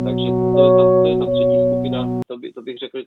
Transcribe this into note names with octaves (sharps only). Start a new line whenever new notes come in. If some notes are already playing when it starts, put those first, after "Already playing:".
Already playing: B2 F#3
C#5
B2 F#3 C#5